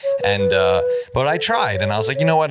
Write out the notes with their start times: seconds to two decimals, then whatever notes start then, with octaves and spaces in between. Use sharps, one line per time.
0.04 C#5
0.20 B4
0.38 B4
1.27 A4
1.50 B4
1.74 C#5
1.97 A4
2.15 C#5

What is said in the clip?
And uh, but I tried, and I was like, you know what?